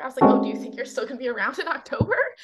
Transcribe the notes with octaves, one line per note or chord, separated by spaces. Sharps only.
G#3 A#3 C4 C#4 F#4 A4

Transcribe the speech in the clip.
I was like, Oh, do you think you're still gonna be around in October?